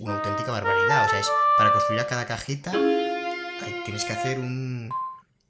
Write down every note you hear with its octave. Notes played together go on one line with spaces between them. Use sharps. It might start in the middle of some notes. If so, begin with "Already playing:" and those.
D#4
A#4
A5
A4
D5
C#4 E4 F4 G#4
C6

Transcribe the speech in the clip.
una auténtica barbaridad. O sea, es para construir a cada cajita, tienes que hacer un...